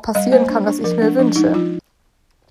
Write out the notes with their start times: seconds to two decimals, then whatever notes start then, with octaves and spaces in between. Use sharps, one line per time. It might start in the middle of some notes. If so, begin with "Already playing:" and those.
0.15 G3 D#5
0.32 A#3 C5
0.50 D4
0.67 D4
0.84 F3 A#4
1.01 G#3 D4
1.19 F3 D4
1.36 G#3 D#4
1.54 F3 F4